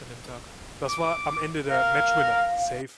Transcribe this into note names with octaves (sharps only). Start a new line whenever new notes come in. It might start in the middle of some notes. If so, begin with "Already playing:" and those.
D6
A#4 F5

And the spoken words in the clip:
an dem Tag. Das war am Ende der Matchwinner. Safe,